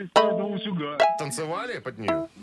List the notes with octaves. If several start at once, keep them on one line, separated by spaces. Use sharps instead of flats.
A3 D#5 B5
E5 F5 G#5
E4